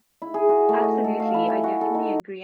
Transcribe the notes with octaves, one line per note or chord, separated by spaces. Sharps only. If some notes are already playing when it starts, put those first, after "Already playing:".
E4
G#4
F#4
A3
D#5
A4
F5
E4
G#5
F#4
A4
D#4